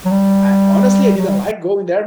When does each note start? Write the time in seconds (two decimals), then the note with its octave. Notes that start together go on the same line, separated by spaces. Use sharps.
0.06 F#3
0.12 G3
1.17 F#3
1.28 G3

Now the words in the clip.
I honestly I didn't like going there.